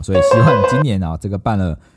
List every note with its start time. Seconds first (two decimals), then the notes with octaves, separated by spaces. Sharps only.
0.15 C#5
0.31 C5
0.47 B4
0.64 C5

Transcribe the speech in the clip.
所以希望今年啊，这个办了